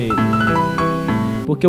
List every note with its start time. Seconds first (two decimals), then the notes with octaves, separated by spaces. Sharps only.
0.10 E6
0.18 A2
0.33 E6
0.40 F#6
0.47 E3 E6
0.55 B5
0.78 E3 C#6
1.08 A2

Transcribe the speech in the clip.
Ele. Porque